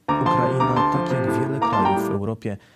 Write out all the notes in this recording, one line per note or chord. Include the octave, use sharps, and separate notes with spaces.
D2 A#5 D6
F3 A5 C6
C3
D2 A#5 D6
D2 A5 C6
F3
C3
A2
A2
A#3 A#5 D6
A5 C6
G3
G5 A#5
A2